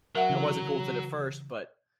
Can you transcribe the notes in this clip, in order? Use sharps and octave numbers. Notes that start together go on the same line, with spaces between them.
F#3 A#4 E5 F#5
C#3 E3